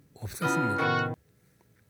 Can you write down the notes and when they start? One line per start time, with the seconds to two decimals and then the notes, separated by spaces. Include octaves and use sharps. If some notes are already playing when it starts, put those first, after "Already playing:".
0.42 C#3 B3 E4 F4 D#5 F6
0.78 A2 C3 D#3 B3 F#4